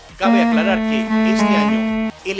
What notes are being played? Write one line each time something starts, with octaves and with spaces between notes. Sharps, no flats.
A#3
A3
A3
G#3
A3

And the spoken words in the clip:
Cabe aclarar que este año el